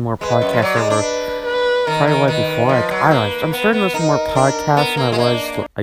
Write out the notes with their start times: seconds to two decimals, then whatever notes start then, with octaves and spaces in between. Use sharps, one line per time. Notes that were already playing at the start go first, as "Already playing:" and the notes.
0.21 G#3 B4
0.42 F#2
0.53 F3
0.62 F#3 D5
0.76 G#3
0.90 D4
1.04 B4
1.46 B4
1.87 D#3 A#4
2.07 D#3
2.28 D#3 B4
2.69 F3 B4
2.91 F#3
3.11 A#3
3.53 B3
3.73 B3
3.94 D#4 A#4
4.35 D4
4.77 B3 A#4
4.97 A#3
5.12 G#3
5.18 A#3 D4